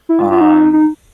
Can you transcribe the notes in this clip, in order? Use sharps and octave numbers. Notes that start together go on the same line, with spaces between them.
E4
F4
F4
D#4
D#4